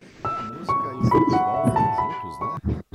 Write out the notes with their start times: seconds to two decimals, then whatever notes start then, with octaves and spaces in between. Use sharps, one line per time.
0.25 E6
0.69 C#6
1.11 B5
1.33 F#5
1.54 E5
1.76 A5
1.98 B5
2.41 C#6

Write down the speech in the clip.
É, a música e o futebol andam juntos, né?